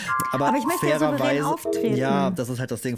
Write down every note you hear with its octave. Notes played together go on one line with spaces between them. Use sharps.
C6 D6 F6 G#6 C7
A5
A#5 C6 C#6
E4 G#4 A#4 E5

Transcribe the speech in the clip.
Aber, Aber ich möchte ja fairerweise, auftreten. ja, das ist halt das Ding.